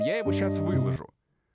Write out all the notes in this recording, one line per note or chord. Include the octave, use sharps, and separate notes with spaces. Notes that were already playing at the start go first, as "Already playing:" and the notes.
Already playing: D#5
G2
C3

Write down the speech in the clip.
Я его сейчас выложу.